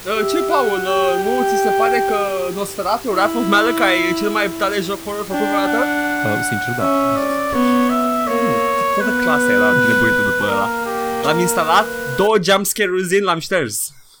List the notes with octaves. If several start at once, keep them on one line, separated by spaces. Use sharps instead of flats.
G4 E5
F#5
G4 G5
G5
E4
D4 G5
F#5
C#4 E5
D5
B3 C#5
E5
A#3 C#5
B3 B4
A#3 A#4
G4
A#4
B4